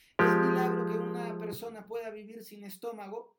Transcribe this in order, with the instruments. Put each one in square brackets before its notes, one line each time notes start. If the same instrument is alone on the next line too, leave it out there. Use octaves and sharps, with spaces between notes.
[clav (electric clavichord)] F3 G#3 G4